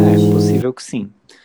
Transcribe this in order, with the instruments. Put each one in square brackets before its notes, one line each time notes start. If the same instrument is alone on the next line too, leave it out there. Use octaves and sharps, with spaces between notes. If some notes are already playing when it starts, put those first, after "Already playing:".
Already playing: [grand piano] G#2 E3 G#3